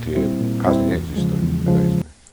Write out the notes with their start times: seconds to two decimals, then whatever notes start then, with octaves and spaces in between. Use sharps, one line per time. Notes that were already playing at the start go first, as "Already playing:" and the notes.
Already playing: A#2
0.15 G3 C4 E4
0.41 A#2
0.67 G3 C4 E4
0.91 E2
1.16 C#3 F3 G#3
1.42 E2
1.66 C#3 F3 G#3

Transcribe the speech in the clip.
tie, kázne neexistujú v judaizme.